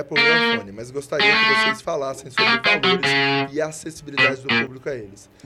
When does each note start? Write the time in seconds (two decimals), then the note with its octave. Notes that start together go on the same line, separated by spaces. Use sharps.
0.17 A#3
1.20 G#3
1.33 A3
2.39 A3
2.47 A#3
2.66 G#3
2.84 F#3
3.04 C#3
4.19 C3
4.50 A#2